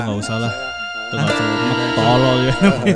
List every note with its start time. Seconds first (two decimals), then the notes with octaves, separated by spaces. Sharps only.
0.23 F5 F6
1.27 D4 E4 A#4 D5